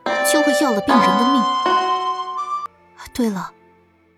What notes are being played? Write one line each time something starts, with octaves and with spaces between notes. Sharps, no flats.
C4 D5
B3 C#4 C6
F#4
D6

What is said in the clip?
就会要了病人的命。对了，